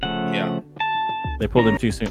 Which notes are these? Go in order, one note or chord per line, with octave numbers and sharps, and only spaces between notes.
C#3 F3 A3 F#5
A5
D#3 A#3 C#4 A#5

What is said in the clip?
Yeah. They pulled him too soon.